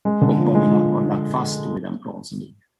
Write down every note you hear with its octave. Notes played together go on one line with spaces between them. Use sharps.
G#3
D3
F3
G#3
F3